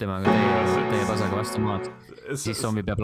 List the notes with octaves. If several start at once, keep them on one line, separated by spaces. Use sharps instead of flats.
D2 B2 F#3